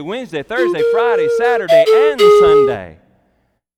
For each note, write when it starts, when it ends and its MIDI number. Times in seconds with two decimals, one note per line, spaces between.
0.57 0.72 65
0.78 1.59 70
1.68 1.81 76
1.86 2.08 69
2.19 2.66 68